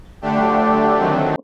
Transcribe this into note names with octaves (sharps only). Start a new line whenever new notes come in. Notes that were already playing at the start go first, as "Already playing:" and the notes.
D3 A3 D4 G4
D#3 F#3 A3 C4